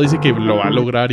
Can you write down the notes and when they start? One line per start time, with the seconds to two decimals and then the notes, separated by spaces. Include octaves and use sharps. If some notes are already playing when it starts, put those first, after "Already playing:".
0.04 G1
0.27 F3
0.47 E4
0.64 D3